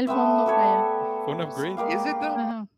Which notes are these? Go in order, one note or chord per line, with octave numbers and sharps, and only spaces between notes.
A3 B3 C4 E5
G4 A4 C#5 D5
G#3 A#3 G4 F5